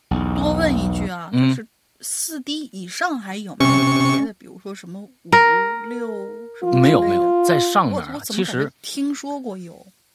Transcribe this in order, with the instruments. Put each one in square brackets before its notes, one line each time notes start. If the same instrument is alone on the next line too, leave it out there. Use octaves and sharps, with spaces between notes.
[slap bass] B1 E2
[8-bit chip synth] C3 C#6 [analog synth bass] C#4
[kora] A#4
[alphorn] F4